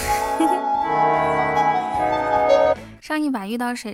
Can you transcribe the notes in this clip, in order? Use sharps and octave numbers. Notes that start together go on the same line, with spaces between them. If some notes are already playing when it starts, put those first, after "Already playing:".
Already playing: B2 A3 C#4
G#5
A5
G#5
A5
G#5
A5
F#2 D#3 A3 E4
G#5
F#5
G#5
F#5
C#3 F#3 B3 D#4 G#5
A5
G#5
C#5